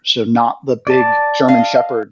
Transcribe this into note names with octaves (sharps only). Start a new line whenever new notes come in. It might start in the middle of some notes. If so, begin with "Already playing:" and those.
D5 A5
D#5 F5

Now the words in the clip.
so not the big German Shepherd